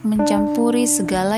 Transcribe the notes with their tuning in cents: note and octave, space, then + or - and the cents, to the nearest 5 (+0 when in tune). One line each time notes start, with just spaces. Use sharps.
D4 +15